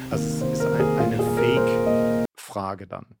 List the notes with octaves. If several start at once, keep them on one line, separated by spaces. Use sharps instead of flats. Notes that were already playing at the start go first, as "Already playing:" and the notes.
Already playing: C3
D#3 A#3 A#4
C3 C5
A#4
D#3 A#3
G#4
A#2 F4
G#4
A#3
A#4
A#2 C5
A#3 D#5